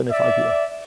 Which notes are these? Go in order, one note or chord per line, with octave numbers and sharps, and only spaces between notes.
D5 E5